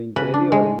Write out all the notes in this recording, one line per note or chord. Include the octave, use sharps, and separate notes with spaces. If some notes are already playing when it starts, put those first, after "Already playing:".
C#3 B4
D4
G#3